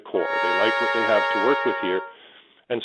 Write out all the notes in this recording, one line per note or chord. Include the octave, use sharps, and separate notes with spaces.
G#4 A#4 C#5 A#5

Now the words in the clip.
core. They like what they have to work with here. And